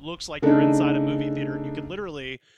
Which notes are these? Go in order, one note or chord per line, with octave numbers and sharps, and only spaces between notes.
C#3 A3 D4 D#4 A4